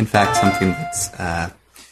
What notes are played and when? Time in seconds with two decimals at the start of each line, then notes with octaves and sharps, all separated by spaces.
0.14 D5
0.25 A4
0.35 F4
0.46 F5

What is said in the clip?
In fact, something that's uh,